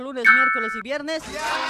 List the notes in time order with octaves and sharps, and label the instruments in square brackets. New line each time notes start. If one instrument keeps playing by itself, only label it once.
[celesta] E6 F#6 G6 A6 C#7